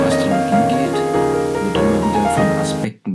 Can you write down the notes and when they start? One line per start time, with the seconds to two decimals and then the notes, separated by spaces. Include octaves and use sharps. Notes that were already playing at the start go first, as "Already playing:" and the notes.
Already playing: F2 D#3 A#3 C#4 C#5
0.11 D#5
0.31 F5
0.52 F2 D#3 A#3 C#4 F5
0.73 C#5
0.85 F4
0.93 G#4
1.13 D#2 C#3 F3 A#3 D#4 G#4
1.33 A#4
1.55 A#4
1.75 D#2 C#3 F3 A#3 D#4 C#5
2.02 A#5
2.15 G#5
2.25 F5
2.36 F2 D#3 G#3 D#5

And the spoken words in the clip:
Astrologie geht, wird immer wieder von Aspekten